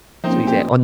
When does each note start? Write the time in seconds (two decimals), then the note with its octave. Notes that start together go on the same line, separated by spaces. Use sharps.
0.24 F3 A#3 C4 C#4 D#4 F4
0.47 G4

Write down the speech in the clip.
So he's uh, on